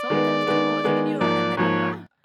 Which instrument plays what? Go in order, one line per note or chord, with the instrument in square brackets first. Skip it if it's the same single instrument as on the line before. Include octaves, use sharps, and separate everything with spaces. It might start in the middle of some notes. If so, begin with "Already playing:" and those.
Already playing: [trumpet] D5
[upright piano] D#3 G#3 B3
D#3 G#3 B3
D#3 G#3 B3
[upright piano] G#2 F3 A#3 [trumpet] D5
[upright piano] G#2 F3 A#3 [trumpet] C#5